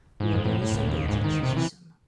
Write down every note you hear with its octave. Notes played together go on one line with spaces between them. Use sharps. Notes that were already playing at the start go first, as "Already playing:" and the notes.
G#2
F2
A2
A2
C#2
D#2
G#2
D#3
C3
E3